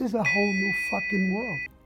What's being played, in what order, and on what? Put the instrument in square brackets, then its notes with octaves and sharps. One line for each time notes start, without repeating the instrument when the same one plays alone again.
[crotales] B6 D#7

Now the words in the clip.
is a whole new fucking world.